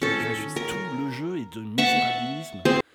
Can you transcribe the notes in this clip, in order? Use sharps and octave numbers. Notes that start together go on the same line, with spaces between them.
C#4 A4
A#4
E5 F#5 A5 C#6
C4 G#4 C5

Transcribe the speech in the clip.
Et je me suis dit, tout le jeu est de misérabilisme.